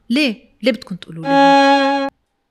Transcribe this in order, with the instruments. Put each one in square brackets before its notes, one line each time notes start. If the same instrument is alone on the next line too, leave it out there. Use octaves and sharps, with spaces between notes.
[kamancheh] C#4 G#5